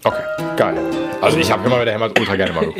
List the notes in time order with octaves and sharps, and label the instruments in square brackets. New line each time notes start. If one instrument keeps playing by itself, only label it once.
[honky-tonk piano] D#5 F6
[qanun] E3 E4
[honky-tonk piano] G4 C5
[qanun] D4 D#5 A5
[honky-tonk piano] F#2 E4
[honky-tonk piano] B2 [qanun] C5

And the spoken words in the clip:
okay, geil. Also ich habe mal bei der Heimat ultra gerne mal geguckt.